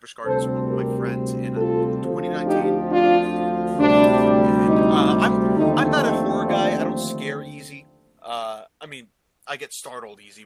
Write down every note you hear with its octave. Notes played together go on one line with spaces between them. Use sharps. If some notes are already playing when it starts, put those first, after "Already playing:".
D2 C3 G3 C4 A4 C5
G4 A#4
F4 A4
D2 D3 F3 C4
D#4 G4
D4 F4
D2 C3 G3 D4
D#4
D#2 D3 F3 A3 C4 D#4
D#4
D4 F4